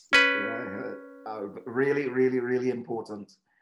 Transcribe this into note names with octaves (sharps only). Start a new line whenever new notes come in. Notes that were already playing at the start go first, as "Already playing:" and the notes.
C#4 B4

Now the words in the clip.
Yeah, uh, really, really, really important.